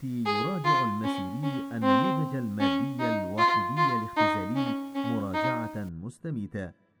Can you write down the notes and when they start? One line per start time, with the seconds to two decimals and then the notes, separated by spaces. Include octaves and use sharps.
0.25 G#4
0.64 F4
1.04 C#4
1.43 C#4
1.82 C4
2.60 C#4
2.99 D#4
3.38 F4
3.77 F4
4.17 D#4
4.56 C#4
4.95 C#4
5.34 D#4